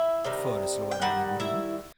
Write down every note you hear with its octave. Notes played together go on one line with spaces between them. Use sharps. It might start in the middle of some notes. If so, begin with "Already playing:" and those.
Already playing: E4 E5
C3 D#3 G3
G5
D#3 G3 F#5
E4 E5